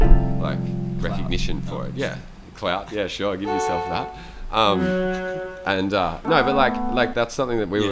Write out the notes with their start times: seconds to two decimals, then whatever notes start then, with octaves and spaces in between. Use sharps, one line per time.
0.01 C3 F3 G3 E4 F4 A4
3.45 F#4 A4
4.66 F#3
6.25 A3 B3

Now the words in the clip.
like recognition for Oh. it. Yeah, clout. Yeah, sure, give yourself that. Um, and uh, no, but like like that's something that we Yeah.